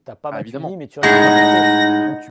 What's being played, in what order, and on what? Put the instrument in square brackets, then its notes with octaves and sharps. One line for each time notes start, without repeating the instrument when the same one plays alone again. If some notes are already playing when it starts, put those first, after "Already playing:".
[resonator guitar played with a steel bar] A2 G#3 [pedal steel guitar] D#4 [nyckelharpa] F#5 [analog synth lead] A#6